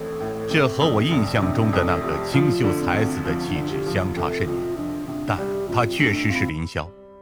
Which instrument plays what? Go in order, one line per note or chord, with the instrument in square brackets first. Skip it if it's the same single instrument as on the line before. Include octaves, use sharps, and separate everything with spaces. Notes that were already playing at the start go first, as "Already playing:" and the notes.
Already playing: [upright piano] A1 A2 C4 [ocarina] A4
[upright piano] A2
C3
F2
F1
[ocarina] F4
[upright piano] C3 [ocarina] D4
[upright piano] F2 [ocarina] A4
[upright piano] F1 [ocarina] G4
[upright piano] F3 [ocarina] F4
[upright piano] D3
[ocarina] D4
C4
[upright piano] D2
[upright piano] F3 [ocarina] C4
[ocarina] D4
[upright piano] D3
[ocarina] G4
[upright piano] F3
[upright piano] C3 [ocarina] A4
[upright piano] F2 [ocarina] F4
[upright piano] F2 [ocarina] D4
[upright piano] C3 [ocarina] D4
[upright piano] G3 [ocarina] G4
[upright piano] C3 [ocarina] F4
[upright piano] A3 [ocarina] D4
[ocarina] C4 [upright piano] F4